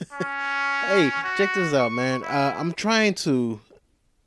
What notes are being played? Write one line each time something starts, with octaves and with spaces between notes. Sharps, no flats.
C#4
F#4
C#6
E4